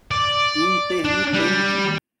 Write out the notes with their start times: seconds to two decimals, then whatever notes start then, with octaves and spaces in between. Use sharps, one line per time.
0.11 D5
1.05 D4
1.33 G3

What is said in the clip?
intermitente,